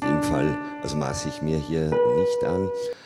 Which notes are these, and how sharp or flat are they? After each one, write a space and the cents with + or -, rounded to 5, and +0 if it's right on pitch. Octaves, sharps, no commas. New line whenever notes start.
D4 -5
B4 -35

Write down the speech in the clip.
dem Fall, also maße ich mir hier nicht an.